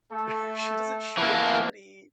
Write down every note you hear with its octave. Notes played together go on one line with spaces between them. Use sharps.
A3 A4
E3 A#3 E5 F#5 A5